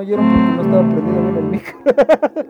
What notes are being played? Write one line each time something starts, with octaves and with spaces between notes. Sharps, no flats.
A2 F#3 A3 C4
D2 C3 E3 G3 A3
F#2 D3 G3 A3